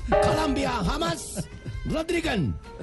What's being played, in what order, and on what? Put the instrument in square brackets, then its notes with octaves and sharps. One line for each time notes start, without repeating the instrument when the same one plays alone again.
[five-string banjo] G4 G#4 D5 D#5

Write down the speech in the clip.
Colombia. Jamás Rodríguez.